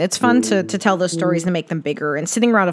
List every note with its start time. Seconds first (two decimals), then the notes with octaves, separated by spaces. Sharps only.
0.23 A2
1.12 E3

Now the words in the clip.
It's fun to to tell those stories and make them bigger and sitting around a